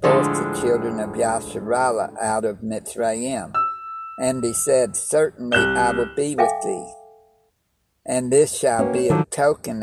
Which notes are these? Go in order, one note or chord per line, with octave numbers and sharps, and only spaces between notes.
A2 D3 F3 G#3
E6
C2 F#6 E7 G7
A4 E5 F5 G5 G#5 D6
A#3 C#4 F#4 B4 G5 G#5
C#5 E7
D3 D#3 F3 F#3 A5 D6 E6